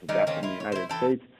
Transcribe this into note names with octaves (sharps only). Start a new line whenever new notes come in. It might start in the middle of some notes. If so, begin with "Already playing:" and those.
D#3 G3 G#3 D#4
D#3 A#3 C4 C#4
E4 F4
C#5
E4 C5
E3 A4 G5